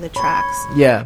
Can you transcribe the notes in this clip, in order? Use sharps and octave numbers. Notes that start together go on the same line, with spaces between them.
C#5 B5